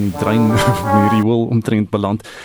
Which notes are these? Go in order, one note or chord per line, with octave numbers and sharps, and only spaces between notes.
D3
G3
C#4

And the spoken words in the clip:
die drein van die riool omtrent beland